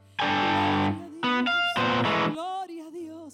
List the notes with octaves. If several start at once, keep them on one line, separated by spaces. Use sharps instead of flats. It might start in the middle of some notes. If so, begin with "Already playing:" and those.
G2 D4 A4 D5 G5 G#5
B3
F5
A#2 B3 C5
E3 G#3 A3